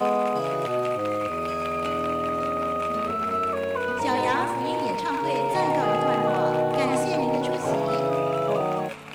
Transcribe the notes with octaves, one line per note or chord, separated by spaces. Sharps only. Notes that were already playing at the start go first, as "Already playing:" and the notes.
Already playing: G#3 B3 D#5
C#3 E3
B2
G#2
E2
F#2 E5
E2
F#2
E5
C#5
B4
G#2 A#4
B2
A#2
B2
C#3
B2 D#3
G#4
G#4
F#4
F#4
G#4
E4
F#4
A#4
B4
C#3 E3 C#5
E5
E5
D#5
E5
G#3 C#5
D#3 F#3 D#5
C#5